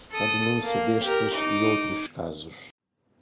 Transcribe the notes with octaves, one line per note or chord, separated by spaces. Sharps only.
A4 D#6
A#3
G4 A#4
D#4 D6